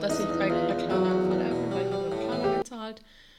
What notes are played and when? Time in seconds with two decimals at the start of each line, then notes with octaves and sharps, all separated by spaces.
0.09 E2 D#4
0.30 E2
0.50 E2 F4
0.71 E2
0.90 F#3 F#4
1.11 E2
1.32 E2
1.52 B2
1.71 G3
1.92 G3
2.12 A2
2.32 E3
2.44 G4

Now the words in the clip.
dass willst du ich bei, bei. Klarna einen Fall eröffne, weil ich habe über Klarna gezahlt